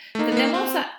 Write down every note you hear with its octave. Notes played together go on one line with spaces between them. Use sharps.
A3
A#3 D#4
B3
A#3
C4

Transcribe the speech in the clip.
Tendemos